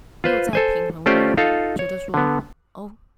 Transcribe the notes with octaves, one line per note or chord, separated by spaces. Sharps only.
F4 B4 C5
A4 C5 G#5
A3 C#4 F4 G4 C5 D5
D#4 F4 A4 F5
C#5
D3 B3